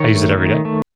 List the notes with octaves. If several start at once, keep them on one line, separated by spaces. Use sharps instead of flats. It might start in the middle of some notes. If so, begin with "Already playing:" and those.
Already playing: D#3 C#5
A3
D#3
A3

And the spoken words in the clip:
I use it every day.